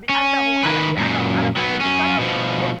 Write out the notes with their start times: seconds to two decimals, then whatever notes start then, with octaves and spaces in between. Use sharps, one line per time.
0.09 C#4
0.64 D#3 B4
0.98 F#2 A#2
1.57 F#3 B3
1.81 F#2 C#4
2.19 B2 F3